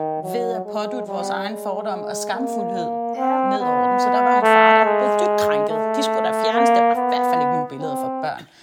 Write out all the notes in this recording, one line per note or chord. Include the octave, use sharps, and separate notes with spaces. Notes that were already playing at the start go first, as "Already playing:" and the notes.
Already playing: D#3
F#3
G#3
G3
G#3
A#3
C4
B3
A3
G#3
A3
A#3
B3
C4